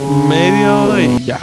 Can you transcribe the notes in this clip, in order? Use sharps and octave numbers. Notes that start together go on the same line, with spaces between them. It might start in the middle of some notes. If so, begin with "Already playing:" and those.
Already playing: C#3
B2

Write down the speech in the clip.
medio y ya.